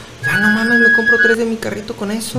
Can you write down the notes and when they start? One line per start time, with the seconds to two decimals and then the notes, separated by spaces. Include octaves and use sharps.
0.24 G#6
0.33 F#6
0.41 G#6
0.71 G#6
1.18 F#6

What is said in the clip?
Ya no mames, me compro tres de mi carrito con eso.